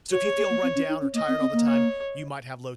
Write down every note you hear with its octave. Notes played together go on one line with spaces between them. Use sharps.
F#4 C#5
G#4
G#4
A#3
C4
C#4
D#4
C#4
A#3 D#5
C4
C4
A#3
C#5